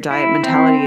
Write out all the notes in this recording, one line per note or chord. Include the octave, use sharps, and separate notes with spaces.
E4
C4